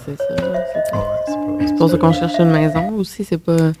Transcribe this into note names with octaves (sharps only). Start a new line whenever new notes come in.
C#5
C5
E5
D#5
C6
D4
D4
C5
F5
E5
E5
F5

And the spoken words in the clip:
C'est ça. Ouais, C'est pour ça qu'on cherche une maison aussi, c'est pas...